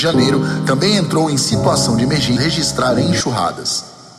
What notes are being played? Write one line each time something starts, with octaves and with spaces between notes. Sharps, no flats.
D#3 G3 C4 G4 A#4
C#2 C3 G3 C#4
G#2 F3 A#3 C#4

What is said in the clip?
Janeiro, também entrou em situação de emergência registrar enxurradas.